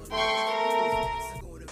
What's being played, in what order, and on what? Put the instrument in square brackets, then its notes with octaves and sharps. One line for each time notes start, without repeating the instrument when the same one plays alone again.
[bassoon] A3 [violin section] G5 C6 C#6
[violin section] A#4